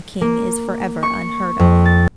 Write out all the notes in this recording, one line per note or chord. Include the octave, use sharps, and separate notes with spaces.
A#3
C#6
F2
A6